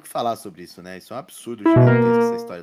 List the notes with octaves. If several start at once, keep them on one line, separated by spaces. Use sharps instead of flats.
E4
B2
A#3